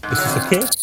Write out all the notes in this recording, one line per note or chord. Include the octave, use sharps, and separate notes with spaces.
G#2
D3
F#3
F2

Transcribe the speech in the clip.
Ist das okay